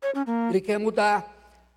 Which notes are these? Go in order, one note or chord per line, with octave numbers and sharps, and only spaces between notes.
C#5
C#4
A#3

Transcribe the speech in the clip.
Ele quer mudar